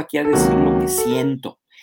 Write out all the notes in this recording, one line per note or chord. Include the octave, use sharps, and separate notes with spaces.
A4
C#2 C3 D#3 F#3 A#3 F#4
A4
A#4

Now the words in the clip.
aquí a decir lo que siento.